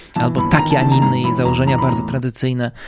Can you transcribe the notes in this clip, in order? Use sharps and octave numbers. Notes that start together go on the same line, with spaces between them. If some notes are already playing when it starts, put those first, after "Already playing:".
E3 A5
E3 B5
D#3 A#5
A5
D#3 A5
A#5
G#2 A#5
E3 B5
E2 A#5
E2 A#5
B5
A2 A#5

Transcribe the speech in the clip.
albo takie, a nie inne jej założenia bardzo tradycyjne